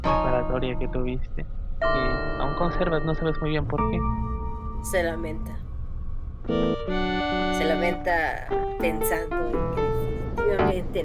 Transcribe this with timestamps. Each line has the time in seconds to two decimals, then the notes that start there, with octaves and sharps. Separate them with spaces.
0.04 F3 D#4 C#5 G#5
1.82 D#2 A2 D3 E5 C6 D6 F6 A#6
3.78 A#1 A3 A#5 D6
6.49 E3 A3 B3 A#4 D5
6.88 F#3 D4 D5 F#5
7.32 F#3
8.51 G4
8.80 A2
9.01 A4
9.31 F4
9.53 E3
9.77 A4
10.38 A#4
10.59 D2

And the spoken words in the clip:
preparatoria que tuviste y aún conservas, no sabes muy bien por qué. Se lamenta se lamenta pensando en que definitivamente